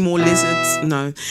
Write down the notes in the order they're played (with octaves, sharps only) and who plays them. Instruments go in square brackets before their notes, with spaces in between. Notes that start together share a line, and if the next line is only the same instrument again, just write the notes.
[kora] B2 E3 [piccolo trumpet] E5